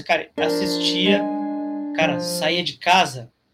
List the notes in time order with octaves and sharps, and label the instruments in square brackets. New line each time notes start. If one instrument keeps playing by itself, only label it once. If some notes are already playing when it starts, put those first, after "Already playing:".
[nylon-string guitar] F3 A#4 [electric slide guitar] D4
[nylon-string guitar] G#3 G#5
F3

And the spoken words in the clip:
E, cara, assistia, cara, saía de casa,